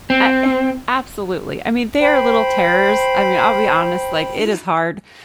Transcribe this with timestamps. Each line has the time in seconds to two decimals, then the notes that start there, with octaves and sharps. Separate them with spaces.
0.10 C4
2.00 C5 G5 B5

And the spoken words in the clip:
I, absolutely. I mean, they are little terrors. I mean, I'll be honest, like it is hard.